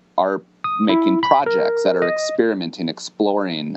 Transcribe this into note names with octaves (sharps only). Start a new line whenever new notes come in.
D#6
E4
B5
A#4
D#5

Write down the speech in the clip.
are making projects that are experimenting, exploring.